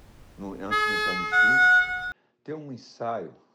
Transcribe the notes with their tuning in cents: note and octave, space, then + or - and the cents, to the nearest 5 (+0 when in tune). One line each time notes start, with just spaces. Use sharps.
G#4 +45
F#5 -25